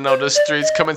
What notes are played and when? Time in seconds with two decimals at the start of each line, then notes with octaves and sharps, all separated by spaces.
0.07 C5
0.35 D5
0.61 D#5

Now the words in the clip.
know the streets coming